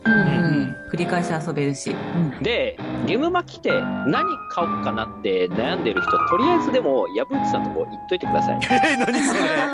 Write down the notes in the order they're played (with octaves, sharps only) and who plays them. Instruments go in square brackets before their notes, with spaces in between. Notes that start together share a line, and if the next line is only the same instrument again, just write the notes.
[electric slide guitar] D#3 G#3 D4 G#4 [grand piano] G6
[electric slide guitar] F3 G#3 B3 F4
D3 F3 G#3 D4 G4
C3 G3 B3 D#4 G4
[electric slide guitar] D3 G3 B3 [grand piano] F6
[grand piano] D#6
[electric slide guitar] G#3 D4 G4 [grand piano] D6
[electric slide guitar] F3 C4 F4 G#4
[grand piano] F6
D#6
D6
C6
[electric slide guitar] D#3 B3 D#4 G#4 [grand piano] B5
[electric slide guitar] B2 G#3 C4 D#4 G4 [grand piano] G#5
[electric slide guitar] B2 G#3 C4 [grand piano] G#5
[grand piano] G5